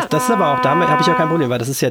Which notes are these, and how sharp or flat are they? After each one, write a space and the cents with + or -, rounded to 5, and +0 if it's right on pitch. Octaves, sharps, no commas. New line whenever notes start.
B3 +35